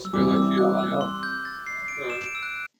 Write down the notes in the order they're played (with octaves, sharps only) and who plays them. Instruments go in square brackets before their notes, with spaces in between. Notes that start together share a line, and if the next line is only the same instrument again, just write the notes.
[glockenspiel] E6
[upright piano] C3 E3 G3 [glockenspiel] D6
[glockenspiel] D6
E6
F#6
E6
C6
G6
A6
C7
D7
E7
D7
E6
F#6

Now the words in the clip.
superlativo? falar, né? não. Ah,